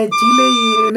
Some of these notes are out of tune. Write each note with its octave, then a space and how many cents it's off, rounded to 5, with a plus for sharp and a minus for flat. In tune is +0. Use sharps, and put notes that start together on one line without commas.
D6 +25